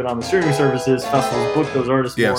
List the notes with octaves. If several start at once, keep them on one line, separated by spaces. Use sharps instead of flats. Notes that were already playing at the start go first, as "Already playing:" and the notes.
F2 A#3
G#4 B4 E5 G5 G#5
A3 F4 C#5
A3 B4 C5 D5 E5 G5
G#4 A#4 B4 D5 D#5 A#5
A2 E3 G#5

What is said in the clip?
it on the streaming services, festivals book those artists yes.